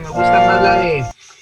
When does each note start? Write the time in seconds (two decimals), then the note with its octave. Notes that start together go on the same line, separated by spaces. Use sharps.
0.14 A#2 F3 D5 F5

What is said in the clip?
Me gusta más la de,